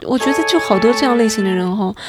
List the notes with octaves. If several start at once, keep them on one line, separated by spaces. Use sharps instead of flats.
G#4 A4 C#5 D#5 G#5
A3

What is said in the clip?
我觉得就好多这样类型的人哈。